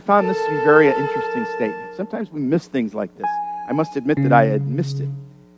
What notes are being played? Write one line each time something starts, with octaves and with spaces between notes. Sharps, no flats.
A4 A#4 A5
G#5
C#3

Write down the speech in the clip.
found this to be very interesting statement. Sometimes we miss things like this. I must admit that I had missed it.